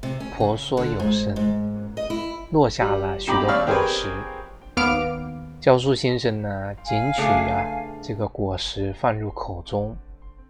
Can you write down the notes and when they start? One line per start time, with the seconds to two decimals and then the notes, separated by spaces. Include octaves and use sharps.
0.03 C3
0.20 C#4
0.40 C#3
0.77 D3
1.00 G#2
1.36 G#2
1.97 D#5
2.10 E4
2.81 G3
3.27 G2 B2 G4 A#5 B5 D6
3.48 D#2 D5 F5 C#6 E6 F6
3.67 C4 G4 G#4 A#4 B4 C#5
4.77 D#2 B3 F5 D6 F6 D7
6.85 F5 G#5
7.18 C#3 A3 D4